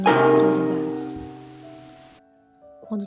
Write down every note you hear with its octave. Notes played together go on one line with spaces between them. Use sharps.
C3 D#4 A#4 G#5